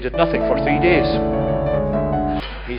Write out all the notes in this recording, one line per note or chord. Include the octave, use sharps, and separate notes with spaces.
E3 D5
A3
E5
C#3
F#5
D2
C#5
E3 D5
A3
C#3 C#5
D5
C#5
D2
D5
G#3 C#5
D2 E5
D3 F#5